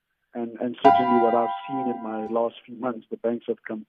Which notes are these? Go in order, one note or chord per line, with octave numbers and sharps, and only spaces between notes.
F5 G5 B5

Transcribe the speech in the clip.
And, and certainly what I've seen in my last few months, the banks have come